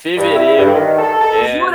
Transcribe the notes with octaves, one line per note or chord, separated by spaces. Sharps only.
G2
E4
G2
D#3
A4
A4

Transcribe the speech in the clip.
fevereiro, é, Jurou!